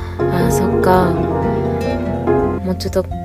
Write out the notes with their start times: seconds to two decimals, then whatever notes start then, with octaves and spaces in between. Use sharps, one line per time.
0.19 C#3 F4 G#4
0.40 A#3 A#4
0.51 G#4
0.60 C#3 G4
0.73 F4 G#4
0.82 C#3
0.99 G#4
1.02 E3 E4 G4
1.16 F4 G#4
1.23 C#3
1.31 G4 A#4
1.44 A#3
1.65 E3
1.85 E2
2.06 C3
2.27 C3 F4 G#4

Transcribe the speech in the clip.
あそっかもうちょっと